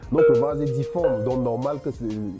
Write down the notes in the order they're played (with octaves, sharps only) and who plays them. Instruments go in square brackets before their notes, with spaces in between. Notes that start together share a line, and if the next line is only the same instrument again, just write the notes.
[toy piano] A#4
C5